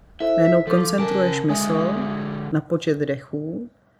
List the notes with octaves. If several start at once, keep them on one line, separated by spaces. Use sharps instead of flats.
E4 A4 C5 E5
B6
F3 A4 D6
C#3 A#4 G#5 A5 D7
D3 G#3 E5 G#5 D#6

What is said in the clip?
najednou koncentruješ mysl na počet dechů